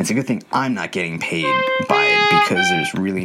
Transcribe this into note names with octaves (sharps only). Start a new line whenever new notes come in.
C5
G#4
G5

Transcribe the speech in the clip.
it's a good thing I'm not getting paid by it because there's really